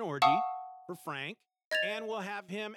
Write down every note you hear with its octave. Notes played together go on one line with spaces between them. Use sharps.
F5 F#5 A5 C#6 D#6 E6
D#5 G#6 A6 F7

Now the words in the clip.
orgy for Frank, and we'll have him